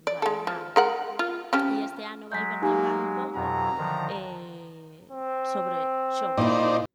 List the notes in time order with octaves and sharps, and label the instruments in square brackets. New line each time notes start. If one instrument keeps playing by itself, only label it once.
[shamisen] D5
G#3 A4
F3
G#3 A#4 F#5
F4
F3 C#4 G4
[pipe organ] F#3 G#3 [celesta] G6 B6
[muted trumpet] A#3 [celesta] D#4 G4 G#5
[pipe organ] F2 B2 F#3 [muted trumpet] A#5
[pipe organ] D3 D#3 F3
[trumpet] C4
[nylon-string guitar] A#2 A#3 E4 [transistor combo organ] D#4 C5 D5 [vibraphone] D#5